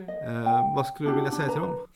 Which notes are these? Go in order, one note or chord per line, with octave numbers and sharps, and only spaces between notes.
D#5
G5
D4 E4 F#4 G4
D4
B4 A#5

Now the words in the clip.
Eh, vad skulle du vilja säga till dem?